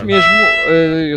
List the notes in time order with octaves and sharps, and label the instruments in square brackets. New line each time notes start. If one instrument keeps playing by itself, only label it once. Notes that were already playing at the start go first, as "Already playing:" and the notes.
[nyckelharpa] E5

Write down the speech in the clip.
mesmo eu